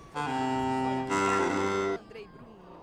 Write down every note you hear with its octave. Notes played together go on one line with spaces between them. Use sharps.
D3
C3
G2
F2
G2